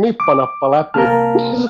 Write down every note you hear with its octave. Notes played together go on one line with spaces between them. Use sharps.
D6
C2 A#3 A#4 A5 F6